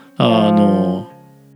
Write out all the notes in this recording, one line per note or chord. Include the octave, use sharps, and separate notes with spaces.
F3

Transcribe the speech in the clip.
ああの